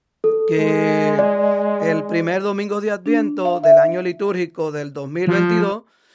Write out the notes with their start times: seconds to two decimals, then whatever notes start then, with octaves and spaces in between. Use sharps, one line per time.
0.24 A4
0.59 G#3
1.19 D5
3.06 D4
3.45 F5
3.64 E5
5.27 F3